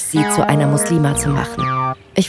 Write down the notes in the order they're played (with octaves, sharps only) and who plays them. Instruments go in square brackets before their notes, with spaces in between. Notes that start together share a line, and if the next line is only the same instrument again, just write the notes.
[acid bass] G#3 [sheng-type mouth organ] G#4 F#5 B5
[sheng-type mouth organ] A#3
[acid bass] B1
[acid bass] C3 [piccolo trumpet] D6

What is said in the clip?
sie zu einer Muslima zu machen. Ich